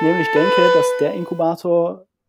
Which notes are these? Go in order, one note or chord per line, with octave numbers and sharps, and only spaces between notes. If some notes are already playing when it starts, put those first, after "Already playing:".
Already playing: A4
B4